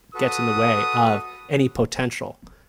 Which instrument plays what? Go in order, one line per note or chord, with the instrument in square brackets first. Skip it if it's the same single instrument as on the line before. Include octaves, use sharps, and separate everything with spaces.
[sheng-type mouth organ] F#4 A4 B4 [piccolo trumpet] D#6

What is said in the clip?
gets in the way of any potential